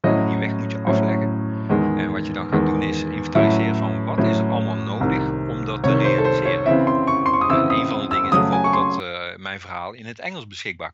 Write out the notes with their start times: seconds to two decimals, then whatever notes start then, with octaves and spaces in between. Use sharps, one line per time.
0.04 A2 F#3 C#4 E4 D#5
0.87 A2 F#3 C#4 E4
1.70 E2 D#3 G#3
2.52 E2 D#3 G#3
3.35 A2 F#3 C#4 E4 E5
4.18 A2 F#3 C#4 E4
5.01 C2 C3 D#3
5.83 C2 C3 D#3 C#5
6.04 C5
6.18 A4
6.25 C5
6.45 C#5
6.66 C#3 E3 C4 E4 E5
6.87 C6
7.07 C#6
7.26 C6
7.33 C#6
7.41 D#6
7.49 C#3 E3 C4 E4 E6
7.70 D#6
8.11 E6
8.32 C#3 F#3 A3 D#6
8.52 G#5
8.64 C#6
8.73 C6